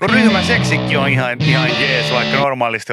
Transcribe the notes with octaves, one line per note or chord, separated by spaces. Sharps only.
A3
F2 D5
B1
D#3 A#4
F#4 D5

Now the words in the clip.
kun ryhmäseksikin on ihan, ihan jees, vaikka normaalisti